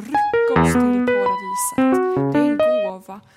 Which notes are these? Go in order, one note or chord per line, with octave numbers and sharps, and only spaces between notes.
G#5
A#4
E2
B3
B4
B5
C4
F#4
C#3
D4
D#5